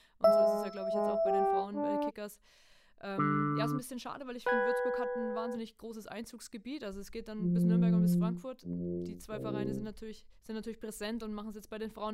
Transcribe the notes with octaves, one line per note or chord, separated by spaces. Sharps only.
G#3 E5
G#3
G4
D4
D3
B4 G5 G#6
F3
F2
C2